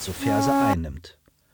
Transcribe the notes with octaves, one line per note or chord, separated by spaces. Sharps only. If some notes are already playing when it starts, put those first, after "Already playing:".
C#4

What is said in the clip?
zur Ferse einnimmt.